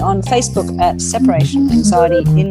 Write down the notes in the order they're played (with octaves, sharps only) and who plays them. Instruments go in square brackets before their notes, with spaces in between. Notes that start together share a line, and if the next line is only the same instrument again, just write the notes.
[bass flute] C4
C#3
C#4
A#3
G#3
B4
C5
D#3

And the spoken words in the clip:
on Facebook at Separation Anxiety in